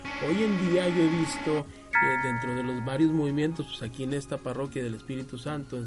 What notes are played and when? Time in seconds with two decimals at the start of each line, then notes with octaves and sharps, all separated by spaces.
0.05 C#4 D4
1.93 A#5 F6 G#6 A6 B6 C#7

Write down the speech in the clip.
Hoy en día yo he visto eh, dentro de los varios movimientos, pues aquí en esta parroquia del Espíritu Santo, en